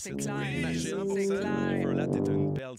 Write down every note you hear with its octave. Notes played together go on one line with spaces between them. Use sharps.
C#2
E2
G3
F#1
G1